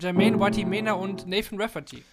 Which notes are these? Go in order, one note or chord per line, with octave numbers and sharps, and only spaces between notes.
A2 C3 F#3 G#3 A3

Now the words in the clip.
Jermaine Watimena und Nathan Rafferty.